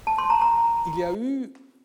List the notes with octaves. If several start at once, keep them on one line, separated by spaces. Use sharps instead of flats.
A5
C6
A#5
A#5